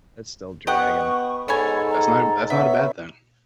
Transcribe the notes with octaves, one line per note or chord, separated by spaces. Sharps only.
B3 G4 D#5 F#5 C#6
G#2 B3 A4 C#5 G#5 B5
A#5
B3 C#5 E5